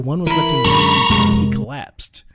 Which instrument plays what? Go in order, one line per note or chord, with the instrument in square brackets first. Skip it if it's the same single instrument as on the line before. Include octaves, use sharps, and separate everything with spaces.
[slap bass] E3 [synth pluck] A#4 [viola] B5
[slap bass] F#2 D3 G#3 [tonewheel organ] A#5 C#6
[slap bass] F2 [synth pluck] C3 G#3